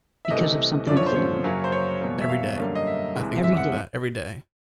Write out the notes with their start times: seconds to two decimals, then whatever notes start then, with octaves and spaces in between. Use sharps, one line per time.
0.25 E5
0.30 C2 C3 E3 A3 D#5
0.87 F#2 D3 F3 D5
0.97 C#5
1.06 C5
1.16 C#5
1.44 F#2 C#3 F#3 A#3
1.64 C5
1.72 C#5
2.01 E2 B2 G3 A#3
2.21 E5
2.29 F5
2.58 F#2 D3 G3 A#3
2.75 D#5
2.87 E5
3.15 C2 C3 E3 G#3
3.44 E5
3.57 F#5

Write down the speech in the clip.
because of something you've learned? Every day. I think Every about day. that every day.